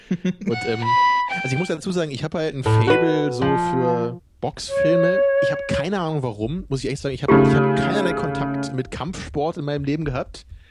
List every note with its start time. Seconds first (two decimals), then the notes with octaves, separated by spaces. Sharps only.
0.52 F#5
0.85 B5
1.30 G5
2.66 A2
2.87 F#4 B4
3.42 F3
4.69 C#5
7.28 C#3 A3 D#4 F4 G4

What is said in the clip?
und ähm, also ich muss dazu sagen, ich habe halt ein Fable so für Boxfilme. Ich habe keine Ahnung warum, muss ich echt sagen. Ich habe ich hab keinerlei Kontakt mit Kampfsport in meinem Leben gehabt.